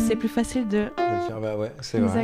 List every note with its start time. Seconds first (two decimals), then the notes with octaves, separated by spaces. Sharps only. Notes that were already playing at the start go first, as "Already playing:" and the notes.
Already playing: D4
0.98 F4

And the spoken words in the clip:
c'est plus facile de, De le faire, bah ouais, c'est vrai.